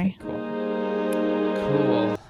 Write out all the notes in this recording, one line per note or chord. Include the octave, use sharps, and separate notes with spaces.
G3 A#3 D#4 G#4 C5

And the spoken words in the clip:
Okay, cool. Cool.